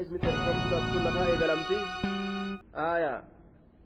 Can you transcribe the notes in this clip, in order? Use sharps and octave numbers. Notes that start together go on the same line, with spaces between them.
D1 A1 B2 F#4 D#6 F#6
G3